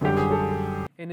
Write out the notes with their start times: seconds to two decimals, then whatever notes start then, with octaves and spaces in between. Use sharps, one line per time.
0.01 F#2 D3 G3 G4
0.17 G#4
0.32 A4